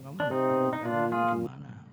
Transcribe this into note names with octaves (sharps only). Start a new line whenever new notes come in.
D4
C3 C4 D#4
D#4
A#2 D4 F4
F4 G#4